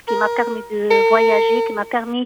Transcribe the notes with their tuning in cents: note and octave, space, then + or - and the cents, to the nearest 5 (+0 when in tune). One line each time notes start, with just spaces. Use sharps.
A#4 +20
A#4 -45